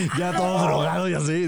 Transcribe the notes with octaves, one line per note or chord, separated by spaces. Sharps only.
F#5
E5
G#2 F#3 D5
E5
D5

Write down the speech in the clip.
ya todo drogado y así.